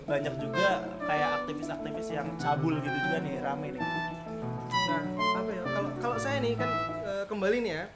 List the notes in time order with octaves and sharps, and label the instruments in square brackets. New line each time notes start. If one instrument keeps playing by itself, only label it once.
[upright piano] E4
C3
A3
[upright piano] F#3 [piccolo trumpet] C5
[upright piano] E4
E4
[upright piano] D4 [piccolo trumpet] D5
[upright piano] B3
B3
D3
E4
A3
A3
E3
E3
[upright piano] C3 [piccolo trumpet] F#5
[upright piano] C3
C4
[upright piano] F#4 [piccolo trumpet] G5
[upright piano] F#3
F#3
B3
B3
F#4
[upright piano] E3 [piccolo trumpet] A5
[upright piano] E3
E3
A3
B2
B2
[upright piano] F#3 [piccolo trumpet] B5
[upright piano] D3
F#3
[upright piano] A3 [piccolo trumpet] C6
[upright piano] A3
A3
[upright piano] C3 [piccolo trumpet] D5
[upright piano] D4
F#4
[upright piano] A2 [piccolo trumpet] D5
[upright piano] A2
A2
[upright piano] E3 [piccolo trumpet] E5
[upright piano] E3
E4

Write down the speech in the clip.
Banyak juga kayak aktivis-aktivis yang cabul gitu juga nih, rame nih Nah, apa ya? Kalau kalau saya nih kan e, kembali nih ya.